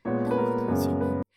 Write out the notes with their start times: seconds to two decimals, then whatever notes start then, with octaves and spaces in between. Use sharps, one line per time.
0.05 A#2 G#3 B3 C#5
0.31 B4
0.38 A#4
0.68 F#2 C#3 G#3 B3
1.01 B4